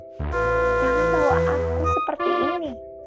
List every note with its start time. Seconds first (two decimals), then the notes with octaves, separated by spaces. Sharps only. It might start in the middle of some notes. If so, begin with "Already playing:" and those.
0.19 D2
0.33 A1 F4 B4
1.30 E2
1.85 D#6
2.20 F4 D5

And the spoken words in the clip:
Jangan bawa aku seperti ini.